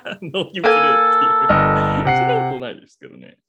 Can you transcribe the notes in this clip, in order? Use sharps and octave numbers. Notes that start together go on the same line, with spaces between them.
A#3 A4 G#5
G1 D#5 F6
C3 F#5 C7